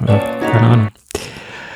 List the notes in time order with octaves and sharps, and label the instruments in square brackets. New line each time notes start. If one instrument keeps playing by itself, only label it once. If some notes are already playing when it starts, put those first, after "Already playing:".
[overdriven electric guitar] A#2 [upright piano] C#4 D5 [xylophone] B4 F#5 A5
[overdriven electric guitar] A3 [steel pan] D#4 F#4 [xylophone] G#6 A#6 F7